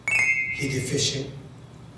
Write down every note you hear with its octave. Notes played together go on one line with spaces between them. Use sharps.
C7 C#7 D#7 E7